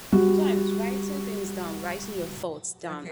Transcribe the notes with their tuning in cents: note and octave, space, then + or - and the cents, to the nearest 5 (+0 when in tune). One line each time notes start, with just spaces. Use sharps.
G3 +20 F#4 +0